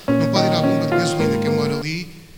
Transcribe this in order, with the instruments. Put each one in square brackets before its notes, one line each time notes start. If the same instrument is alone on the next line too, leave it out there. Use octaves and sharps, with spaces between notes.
[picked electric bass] A#2 [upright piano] C#4
[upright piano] D#3
C#4
F4
[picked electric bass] G#2 [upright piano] A#3
[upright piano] A#3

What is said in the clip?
não pode ir à bomba de gasolina, quem mora ali,